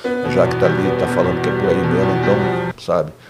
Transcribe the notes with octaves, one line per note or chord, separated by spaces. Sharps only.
B3
B2
E2
G3
B3
B2
E2
G3
B3
B2
E2
G3
F3